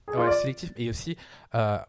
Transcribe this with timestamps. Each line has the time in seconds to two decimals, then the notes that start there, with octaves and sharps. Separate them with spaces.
0.08 G#4
0.17 F4
0.27 D5